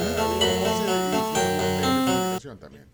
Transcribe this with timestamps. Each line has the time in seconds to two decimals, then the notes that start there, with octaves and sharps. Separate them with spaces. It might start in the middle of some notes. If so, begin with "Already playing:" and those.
Already playing: E2
0.18 A3
0.41 F#2 B5
0.65 A3
0.88 F#3
1.13 A3
1.35 F#2 G5
1.59 F#2
1.83 C4
2.07 F#3